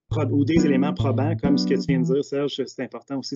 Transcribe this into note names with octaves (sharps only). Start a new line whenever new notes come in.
A2
F#3 B3 D4
A2
F#3 B3 D4
E3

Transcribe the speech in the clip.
ou des éléments probants, comme ce que tu viens de dire, Serge, c'est important aussi